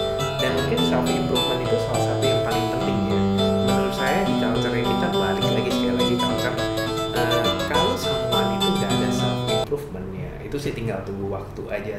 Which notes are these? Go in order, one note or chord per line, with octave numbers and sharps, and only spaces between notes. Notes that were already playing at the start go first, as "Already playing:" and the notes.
Already playing: G2 A3
C#3 E5
D5
E2
C#5
E2 A4
F#3 G5
E3 A5
A2
A2 G5
A3 G5
E3 F#5
G2
G2
A3
G3 G5
G3
F#5
B2
B2
G3
G3
B2 D5
B2 C#5
F#3 B4
B4
A2
C#5
A2 C#5
C#5
A3
E5
E3 F#5
D5
F#2 D5
C#5
F#2 B4
A3
G3 A4
G3 A5
G5
B2 G5
B2
A3 G5